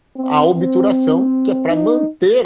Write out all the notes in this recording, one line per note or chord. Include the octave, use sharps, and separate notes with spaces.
C4
C4
D#4